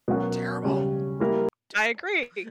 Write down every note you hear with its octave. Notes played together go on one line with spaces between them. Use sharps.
B2 F#3 C#4 F#4 A#4
C#3 G3 C#4
G3 A#3 E4 A#4